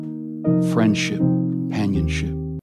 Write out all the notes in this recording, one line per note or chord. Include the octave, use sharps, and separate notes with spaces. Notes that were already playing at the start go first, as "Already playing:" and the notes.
Already playing: D#3 A#3 D#4
C3 F3 D#4 A#4 D#5
C3 F3 C4 D#4
D#2 D#3 C4 G4